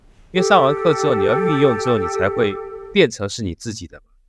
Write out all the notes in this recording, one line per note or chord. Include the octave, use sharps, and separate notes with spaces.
G4 A4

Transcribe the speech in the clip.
因为上完课之后你要运用之后，你才会变成是你自己的。